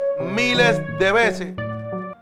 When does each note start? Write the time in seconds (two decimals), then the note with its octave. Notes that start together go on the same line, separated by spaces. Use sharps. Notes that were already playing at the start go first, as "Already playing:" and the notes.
Already playing: C#5
0.20 C3
0.54 D#3 F#3
0.89 A2
1.23 F#3
1.58 A2 D5
1.92 F#3